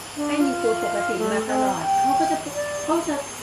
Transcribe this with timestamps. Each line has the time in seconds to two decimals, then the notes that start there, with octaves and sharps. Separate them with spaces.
0.16 D4
0.39 F4
1.18 A3
1.47 C4
1.81 G5
2.55 D5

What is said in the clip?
ให้มีตัวปกติมาตลอดเขาก็จะเขาจะ